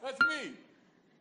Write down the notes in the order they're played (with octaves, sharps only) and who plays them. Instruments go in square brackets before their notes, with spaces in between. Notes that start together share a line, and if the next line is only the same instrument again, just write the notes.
[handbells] F6